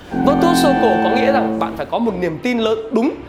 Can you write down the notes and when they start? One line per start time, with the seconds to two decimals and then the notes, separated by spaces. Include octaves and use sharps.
0.12 F1 F#5 G5 A5
0.75 A2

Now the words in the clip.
Vâng, virtuous circle có nghĩa rằng bạn phải có một niềm tin lớn đúng